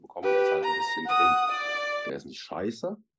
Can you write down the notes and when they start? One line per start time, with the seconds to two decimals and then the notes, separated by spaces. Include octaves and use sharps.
0.23 G4 B4
0.63 A#5
1.06 F#5 D#6
1.51 D5